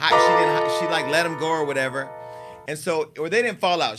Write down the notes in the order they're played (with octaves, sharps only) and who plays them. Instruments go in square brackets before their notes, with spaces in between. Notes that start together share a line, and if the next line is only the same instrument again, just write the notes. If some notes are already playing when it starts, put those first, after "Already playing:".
[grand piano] F4 A4 B4 D#5 A#5 D6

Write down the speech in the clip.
She didn't. She like let him go or whatever, and so or they didn't fall out.